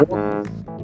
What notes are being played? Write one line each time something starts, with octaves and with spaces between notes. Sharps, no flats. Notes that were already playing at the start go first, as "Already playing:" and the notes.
G#2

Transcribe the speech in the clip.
1.